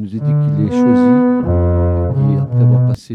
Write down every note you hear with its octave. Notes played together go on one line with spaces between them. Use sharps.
D3
B3
F2
C#3
B2